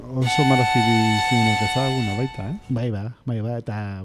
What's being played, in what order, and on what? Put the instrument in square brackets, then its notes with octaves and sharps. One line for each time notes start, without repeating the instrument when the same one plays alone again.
[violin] F#5 A5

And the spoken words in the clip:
oso marazki biziunak ezaguna baita, eh? Bai, ba, bai, ba, eta